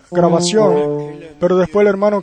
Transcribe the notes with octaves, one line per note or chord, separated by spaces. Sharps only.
F3
D3